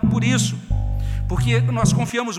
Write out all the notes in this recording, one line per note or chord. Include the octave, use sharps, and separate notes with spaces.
B2 F3 G3 A3
G1
B2
C3 E3 F#3 G#3